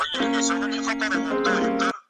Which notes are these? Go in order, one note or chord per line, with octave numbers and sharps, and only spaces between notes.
C4
A#3 C#4
A#3 C#4
G#3 C4
G3 A#3
A#3 C#4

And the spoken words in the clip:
Oye, eso es un infoproducto, Héctor.